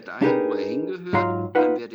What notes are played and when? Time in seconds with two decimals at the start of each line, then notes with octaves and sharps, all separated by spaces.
0.22 D4 D#4 G4 G#4 A#4 B4
1.13 G#2 F#3 F4 A#5 C6
1.55 D#4 F4 B4 F#5